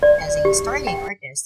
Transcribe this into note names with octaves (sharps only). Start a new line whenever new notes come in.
D5
G4
G5